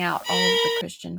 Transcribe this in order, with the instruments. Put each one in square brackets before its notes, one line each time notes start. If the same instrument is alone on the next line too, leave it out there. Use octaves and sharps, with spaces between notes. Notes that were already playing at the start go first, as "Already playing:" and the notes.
[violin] A#4 B5